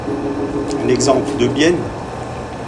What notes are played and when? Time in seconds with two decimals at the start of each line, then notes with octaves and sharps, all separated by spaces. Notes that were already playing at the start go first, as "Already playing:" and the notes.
0.07 C#4 D4 E4 G#4